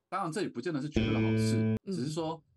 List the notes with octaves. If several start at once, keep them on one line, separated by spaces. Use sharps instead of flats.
A2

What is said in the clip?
当然，这也不见得是绝对的好事，只是说